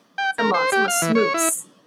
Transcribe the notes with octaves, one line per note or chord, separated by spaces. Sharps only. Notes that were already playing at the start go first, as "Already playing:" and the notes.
G5
A#4
C5
G4
F5
E3
C#5
E4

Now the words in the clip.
这么这么 smooth，